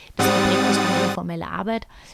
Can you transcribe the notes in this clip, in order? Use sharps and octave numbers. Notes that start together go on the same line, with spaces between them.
G#2 G3 C4 F#5 D#6 A6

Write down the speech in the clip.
das geprägt ist von informeller Arbeit,